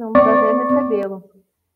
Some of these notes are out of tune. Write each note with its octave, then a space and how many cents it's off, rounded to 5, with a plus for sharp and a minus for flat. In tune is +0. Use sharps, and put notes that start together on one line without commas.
C4 -40 D5 +0 C#6 -20